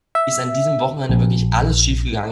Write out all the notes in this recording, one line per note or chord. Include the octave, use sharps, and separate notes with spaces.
E5
A#1